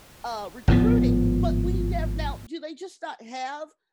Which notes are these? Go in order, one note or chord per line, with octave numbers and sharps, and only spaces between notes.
G#1 A2 F3 B3